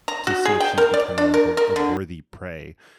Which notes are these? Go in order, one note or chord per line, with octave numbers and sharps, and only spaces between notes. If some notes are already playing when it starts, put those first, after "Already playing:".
A#5
F#4
G#4
G5
A#4
D5
D4
A#4
A#4
D3